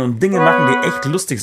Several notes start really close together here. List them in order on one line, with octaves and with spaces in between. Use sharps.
B3 C#5 B4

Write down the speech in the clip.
und Dinge machen, die echt lustig